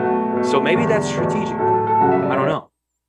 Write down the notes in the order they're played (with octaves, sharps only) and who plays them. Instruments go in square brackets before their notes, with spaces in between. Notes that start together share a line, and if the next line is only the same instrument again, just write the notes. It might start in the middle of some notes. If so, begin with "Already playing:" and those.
Already playing: [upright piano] B2 F#3 A3 F#4
B2 A3
E2 D3 G3 G4
E2 B2 A3
A2 F#3 A3 A4
A4
A4
F#2 C#3 G3 F#4
E5
D5
C#5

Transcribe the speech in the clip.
So maybe that's strategic. I don't know.